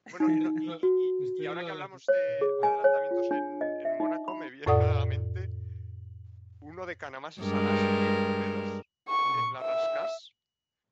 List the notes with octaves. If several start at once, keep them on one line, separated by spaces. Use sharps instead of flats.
D#4
F#4
C#5
G#4
G#5
C#5
F4
D4
D#5
E5
D#4
B5
F2 A2 A4 D5 F#5 D#6
G2 G#3 A#4
C#6
E5